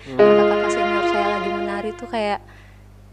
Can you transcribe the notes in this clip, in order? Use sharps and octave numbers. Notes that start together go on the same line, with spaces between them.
G#3 F4